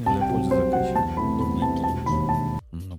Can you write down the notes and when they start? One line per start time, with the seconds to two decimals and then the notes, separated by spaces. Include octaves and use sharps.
0.06 C2 A5
0.21 G5
0.29 C3 F#3
0.51 C2 C5
0.73 C3 F#3 F#5
0.95 E2 A5
1.17 C3 E3 A3 B5
1.40 E2 B5
1.62 C3 E3 A3 A5
1.84 E1 A5
2.06 D#3 B5
2.10 D#2
2.29 E1 A5